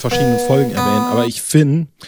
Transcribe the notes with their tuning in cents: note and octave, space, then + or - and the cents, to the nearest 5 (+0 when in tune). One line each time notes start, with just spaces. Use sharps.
B3 -30
B3 +0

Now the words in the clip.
verschiedenen Folgen erwähnen. Aber ich finde,